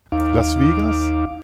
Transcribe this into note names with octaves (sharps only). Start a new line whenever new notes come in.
D#2 D#4 F5 D6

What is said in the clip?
Las Vegas,